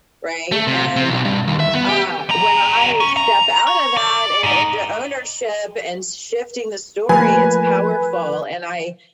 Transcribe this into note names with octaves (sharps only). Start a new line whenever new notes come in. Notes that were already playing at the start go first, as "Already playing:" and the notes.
A3
C3
C3
B1
G2
D#2
E5
B3
G4
G3 A#5
C#4
A#5
C#5
D5
G#2 D#4
F3 A3 A#3 B4 G#5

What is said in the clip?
right? And uh, when I step out of that and into ownership and shifting the story, it's powerful, and I